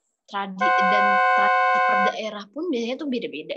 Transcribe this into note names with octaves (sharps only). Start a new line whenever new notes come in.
C5 F#5